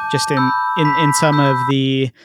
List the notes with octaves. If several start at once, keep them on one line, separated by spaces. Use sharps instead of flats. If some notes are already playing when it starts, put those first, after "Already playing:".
Already playing: A5 D6 G6
B5 E6 G6
B5 E6 G6 B6
B5 E6 G6